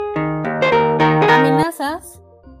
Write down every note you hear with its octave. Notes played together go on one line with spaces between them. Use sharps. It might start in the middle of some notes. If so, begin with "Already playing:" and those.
Already playing: G#4
D#3
D#2
C5
D#2 A#4
D#3 A#4
G#4
D#3 A#4